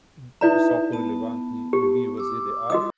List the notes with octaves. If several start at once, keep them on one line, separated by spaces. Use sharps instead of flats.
D#4 E4 B4 D5 E5 A#5
B3 A5
G4
D6 E6
F#4 D#5 D#6